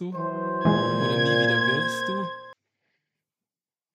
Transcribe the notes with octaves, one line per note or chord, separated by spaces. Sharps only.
E3 F#3 C5
A#2 E3 G#3 G#6